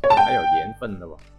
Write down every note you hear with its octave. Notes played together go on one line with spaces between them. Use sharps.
C#5
A5
G5